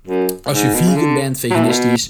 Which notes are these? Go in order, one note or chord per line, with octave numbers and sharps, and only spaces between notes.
F#2
G#2
B2
C#3
D3
F#3
E3
A2
B2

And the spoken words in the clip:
Als je vegan bent, veganistisch,